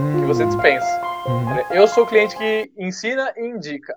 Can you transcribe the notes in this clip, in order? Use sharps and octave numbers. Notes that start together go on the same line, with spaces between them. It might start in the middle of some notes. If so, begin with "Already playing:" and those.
Already playing: C5
F4
F4
F5
F5
C6
C5
G#5
F5
C6
C5
G#5